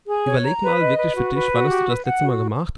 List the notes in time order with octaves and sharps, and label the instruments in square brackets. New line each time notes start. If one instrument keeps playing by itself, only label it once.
[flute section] G#4
C#5
A#5
B4
D#5
B4
F#4
B4
F#4
G4
B4
F#5
F#4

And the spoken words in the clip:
überleg mal wirklich für dich, wann hast du das letzte Mal gemacht